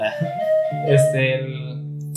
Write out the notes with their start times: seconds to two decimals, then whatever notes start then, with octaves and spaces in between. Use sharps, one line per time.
0.09 D5
0.23 F5
0.39 D#5
0.63 F5
0.85 D#5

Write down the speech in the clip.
eh. Este, el-